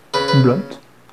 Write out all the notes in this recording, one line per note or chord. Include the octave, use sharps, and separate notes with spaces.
C#3 B4
B4